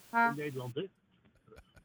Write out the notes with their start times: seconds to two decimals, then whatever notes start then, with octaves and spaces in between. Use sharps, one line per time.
0.14 A#3